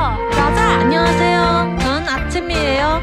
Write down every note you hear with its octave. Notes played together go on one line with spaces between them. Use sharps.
A#4
F3 A#3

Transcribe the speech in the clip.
자자. 안녕하세요. 저는 아침이에요.